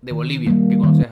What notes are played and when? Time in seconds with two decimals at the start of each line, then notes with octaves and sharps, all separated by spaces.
0.11 D#3
0.47 G3 A#3
0.84 D#3